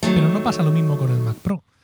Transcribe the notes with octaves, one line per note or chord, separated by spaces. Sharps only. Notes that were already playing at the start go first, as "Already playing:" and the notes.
D#3 F#3 A3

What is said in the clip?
Pero no pasa lo mismo con el Mac Pro.